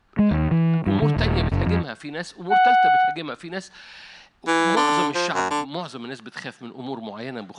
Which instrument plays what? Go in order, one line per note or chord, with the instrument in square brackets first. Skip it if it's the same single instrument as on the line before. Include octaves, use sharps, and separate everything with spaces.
[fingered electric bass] G#3
D#2
E3
G2
D3
D#1
F#1
F2
[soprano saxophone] F#5
[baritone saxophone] E3
D3
F3
F#2
D3